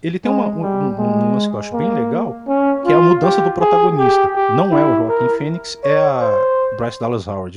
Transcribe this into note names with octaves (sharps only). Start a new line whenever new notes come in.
G#3
G3
G#3
A#3
C#4
F4
G4
G#4
G4
G4
E4
A#4
C#5
C5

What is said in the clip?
Ele tem uma, um, um lance que eu acho bem legal, que é a mudança do protagonista. Não é o Joaquim Fênix, é a Bryce Dallas Howard.